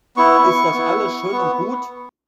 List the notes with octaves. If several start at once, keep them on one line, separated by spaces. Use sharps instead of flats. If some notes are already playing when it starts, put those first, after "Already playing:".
B3 E4 C#6
B3 E4
B3